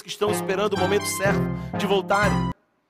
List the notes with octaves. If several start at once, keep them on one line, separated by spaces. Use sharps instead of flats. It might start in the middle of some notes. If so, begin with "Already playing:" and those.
G#2 F3
G2 E3 G5
C6
C#2 C3 F3
G#2 F3
C6
C2 C3 F3 B5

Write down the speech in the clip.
que estão esperando o momento certo de voltarem.